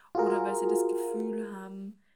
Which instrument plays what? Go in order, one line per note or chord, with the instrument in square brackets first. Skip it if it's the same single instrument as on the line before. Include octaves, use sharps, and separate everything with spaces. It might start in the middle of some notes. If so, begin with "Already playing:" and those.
[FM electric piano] F4 F#4 G#4 A#4